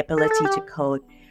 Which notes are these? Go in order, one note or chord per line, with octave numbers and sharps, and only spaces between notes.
A4
A4
G4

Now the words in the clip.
ability to code.